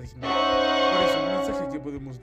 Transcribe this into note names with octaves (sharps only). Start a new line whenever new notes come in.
C#4 D#4 C5 E5 F#5 C#6